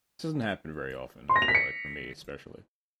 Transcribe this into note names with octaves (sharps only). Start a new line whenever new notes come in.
C6
A#6
F7
B6
C#7